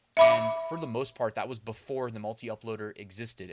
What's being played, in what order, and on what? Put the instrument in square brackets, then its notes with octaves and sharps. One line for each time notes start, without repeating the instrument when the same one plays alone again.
[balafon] E5 B5 D6